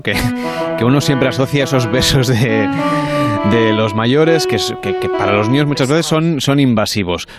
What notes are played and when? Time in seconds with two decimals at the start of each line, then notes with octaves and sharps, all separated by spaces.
0.13 B3
0.44 E3
1.02 E3
1.60 E3
2.49 C#4
2.78 D4
3.07 D4
3.37 E4
4.25 F#4
4.84 F#4
5.14 E4